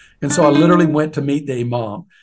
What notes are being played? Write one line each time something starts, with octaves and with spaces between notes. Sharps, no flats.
D4
D#4
D#4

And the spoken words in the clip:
And so I literally went to meet the imam.